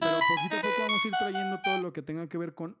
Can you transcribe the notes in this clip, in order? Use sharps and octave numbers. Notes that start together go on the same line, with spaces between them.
E4
B5
G#5
D#4
B4
C#6
F#5
F#5
G5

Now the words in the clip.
Pero poquito a poco vamos a ir trayendo todo lo que tenga que ver con